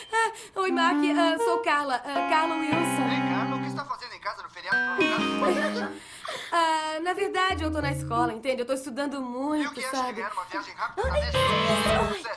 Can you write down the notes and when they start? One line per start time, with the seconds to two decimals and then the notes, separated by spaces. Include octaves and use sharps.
0.69 C4
0.91 D4
1.39 A#4
2.16 C#4 F4
2.72 C3 G3 C4 B4
4.72 B3 G6
5.00 D#4 F#4 D#7
5.18 F#2 G#3 D#5
5.77 G2
7.17 G#4
7.50 E2
7.65 D#4
7.82 C#3
8.16 E4
11.04 D2 E3
11.34 F#2 C3 D#3 B4 C5 D5 C6
11.49 D#3 G3 A3
11.69 G#3
11.85 G1 D2 F#3 D#5 E5